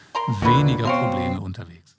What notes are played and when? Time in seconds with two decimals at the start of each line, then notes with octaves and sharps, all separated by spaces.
0.15 A#4 A#5 C6
0.42 D#2 A#2 D3 F#4 B4
0.85 B2 C4 C#5 F5 C6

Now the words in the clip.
weniger Probleme unterwegs.